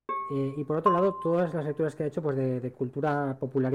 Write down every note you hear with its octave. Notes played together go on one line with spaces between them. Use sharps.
G4
C6